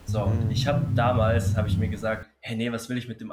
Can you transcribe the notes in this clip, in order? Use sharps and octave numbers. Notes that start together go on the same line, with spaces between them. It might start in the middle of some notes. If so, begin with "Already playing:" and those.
G#2
A#2
F2 G#2
G#2 C3
A#2 C#3
F3
C3 E3
G#2 C3
G2 A#2
G2
F2 G#2
G2 A#2
G2 A#2
F2 G#2
E2 G2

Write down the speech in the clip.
So, mhm. und ich habe damals, habe ich mir gesagt, hey, nee, was will ich mit dem